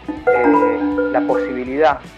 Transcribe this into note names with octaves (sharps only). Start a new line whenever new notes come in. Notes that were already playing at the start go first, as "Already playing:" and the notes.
D#4
B4 F#5
G#5
D4 A#5
B5
B4
D4
B4
D4
B4 D6